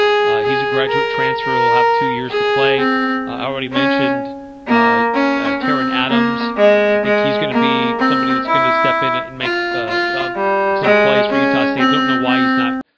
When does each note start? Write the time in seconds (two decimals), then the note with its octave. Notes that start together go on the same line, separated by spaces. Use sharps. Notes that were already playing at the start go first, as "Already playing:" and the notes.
Already playing: G#4
0.41 G#4
0.89 A#4
1.36 A#4
2.31 G#4
2.78 C4
3.73 C#4
4.67 A#3
5.14 C#4
5.62 C4
6.10 A#3
6.57 G#3
7.04 G#3
7.52 A#3
7.99 C4
8.46 E4
9.41 F4
9.89 F4
10.36 G3
10.83 G#3
11.30 C#4
11.78 C4
12.25 C4